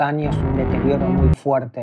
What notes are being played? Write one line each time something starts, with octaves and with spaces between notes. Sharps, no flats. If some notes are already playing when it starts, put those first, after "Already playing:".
G#1
E1
F1
B1
C2
F#3
D#2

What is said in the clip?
años un deterioro muy fuerte